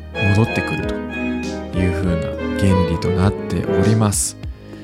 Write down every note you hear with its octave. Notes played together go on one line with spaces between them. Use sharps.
E3 A3 C#4 G#5
F3 A#3 D#4 G#5
G#3 B3 D#4
F#3 B3 D#4 G#5
G3 C4 D#4
G3 C4 D#4 D5
G#3 C#4 C#5
G#3 B3 D4 C5
E3 A3 D4 B4
D3 F#3 A#3 A4
G#3 C#4
E3 G3 A#3 D4 G4